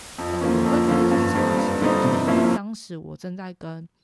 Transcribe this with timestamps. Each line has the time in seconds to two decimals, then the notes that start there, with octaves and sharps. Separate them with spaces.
0.18 F2
0.41 D3 F3 A#3 C#4
0.65 F2
0.88 D3 F3 A#3 C#4
1.11 G2
1.34 D3 G3 C4 D#4
1.57 G2
1.81 D3 G3 C4 D#4
2.04 C3
2.27 F3 A#3 C#4 E4